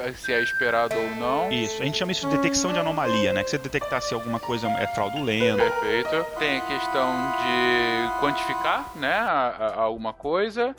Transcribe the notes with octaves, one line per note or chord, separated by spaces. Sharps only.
G6
A3
C#4
D4
C5
D5
A#5
F5
F7
B4
A#4
D#5
E4 F4 F#5 B5 C6 D#6